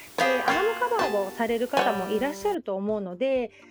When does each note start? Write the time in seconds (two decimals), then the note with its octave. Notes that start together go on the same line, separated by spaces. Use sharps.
0.18 B3 G4 G#4 C#5 F5
0.48 A#3 F4 F#4 G5
0.99 B3 G4 G#4 A5
1.77 G3 C#5 F#5 G#5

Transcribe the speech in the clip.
でアームカバーをされる方もいらっしゃると思うので